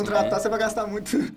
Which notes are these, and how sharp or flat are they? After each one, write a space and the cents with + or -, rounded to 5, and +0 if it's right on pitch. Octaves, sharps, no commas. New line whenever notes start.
D#5 +30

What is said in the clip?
contratar, você vai gastar muito,